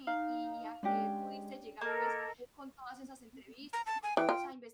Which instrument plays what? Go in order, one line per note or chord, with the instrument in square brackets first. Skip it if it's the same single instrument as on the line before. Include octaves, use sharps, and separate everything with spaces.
[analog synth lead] D#4 [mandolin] F5
[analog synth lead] G#3 [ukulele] C#4 D4 G4
[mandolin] A#3 [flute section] A4 A#4 D#5 [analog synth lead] A#5
[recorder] A#5
A5
G#5
[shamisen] E3 [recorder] G5
[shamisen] F4